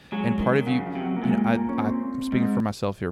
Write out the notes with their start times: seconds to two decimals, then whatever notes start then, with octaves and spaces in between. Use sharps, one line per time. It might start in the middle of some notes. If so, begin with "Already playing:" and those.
0.12 F#3 G#3
0.39 D#3
0.67 C#3 F#3
0.86 F3
0.95 C3
1.04 F#3
1.16 A#3
1.23 A#2 G#3
1.49 A#3
1.69 C#4
1.77 C4
2.32 G#2